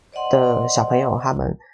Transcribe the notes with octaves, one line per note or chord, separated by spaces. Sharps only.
C5 D5 D#5 F#5 C6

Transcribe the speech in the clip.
的小朋友他们